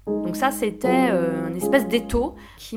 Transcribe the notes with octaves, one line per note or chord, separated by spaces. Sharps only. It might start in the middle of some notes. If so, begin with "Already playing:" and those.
G#3 D#4 G#4
F#3 C4 F4 G#4
G#3 C#4 F4 G#4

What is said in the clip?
Donc ça, c'était euh, un espèce d'étau qui